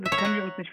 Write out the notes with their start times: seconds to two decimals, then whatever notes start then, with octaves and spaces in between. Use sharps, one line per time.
0.05 E5
0.12 C#5
0.18 A#5
0.25 F#5